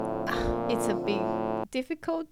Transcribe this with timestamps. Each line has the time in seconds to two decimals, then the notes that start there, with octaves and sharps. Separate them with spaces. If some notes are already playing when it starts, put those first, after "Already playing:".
Already playing: A2 D3 F3 A3 C4 F4
0.34 A#2
1.03 A2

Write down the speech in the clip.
ah, it's a bit difficult